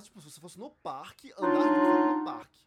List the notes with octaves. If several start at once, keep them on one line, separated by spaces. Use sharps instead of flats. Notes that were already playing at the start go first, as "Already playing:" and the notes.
F#3 D4 D#4 F4